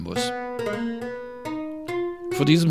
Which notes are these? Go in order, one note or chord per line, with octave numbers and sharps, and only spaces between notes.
B3
A#3
G#3
A#3
B3
D#4
F4
F#4